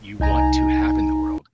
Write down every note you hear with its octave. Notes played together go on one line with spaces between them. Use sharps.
C2 D#4 G#5 A#5